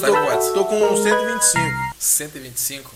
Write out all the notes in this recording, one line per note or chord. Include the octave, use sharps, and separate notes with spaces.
B4 A5 B5 E6 G6
F#4 A4 E5
G#3 A#4
B4 D#5 F#6 G#6
C2 A#5 F6 C7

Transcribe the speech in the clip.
tô, tá com tô com 125. 125.